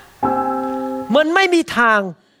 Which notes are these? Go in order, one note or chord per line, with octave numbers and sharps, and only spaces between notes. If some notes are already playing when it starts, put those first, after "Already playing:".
C4 G4 C5 G#5 E6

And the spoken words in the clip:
มันไม่มีทาง